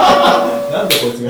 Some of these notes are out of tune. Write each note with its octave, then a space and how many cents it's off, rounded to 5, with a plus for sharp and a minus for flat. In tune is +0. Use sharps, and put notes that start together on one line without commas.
D5 -45